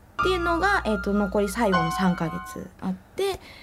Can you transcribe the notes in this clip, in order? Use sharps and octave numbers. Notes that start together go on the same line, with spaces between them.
A#1 D6 D#6 F6
F#5 C6 F#6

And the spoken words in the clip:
っていうのが、えー、と残り最後の3ヶ月あって